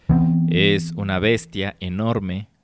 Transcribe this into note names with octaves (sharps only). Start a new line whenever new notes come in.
E3 B3 C4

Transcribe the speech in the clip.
Es una bestia enorme,